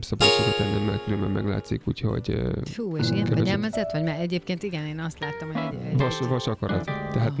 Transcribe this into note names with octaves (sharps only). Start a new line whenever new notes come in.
F4 G#4 A#4 C#5
G1 A#2 E3 F#6
D5 E5
A#4
A#3 C#4 B4 E5
B1
G4 A4 C5
F2 D3 E3 D4
D2 G#3 G4 D5